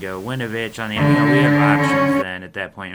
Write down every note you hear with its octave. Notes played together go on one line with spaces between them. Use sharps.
D3
C#4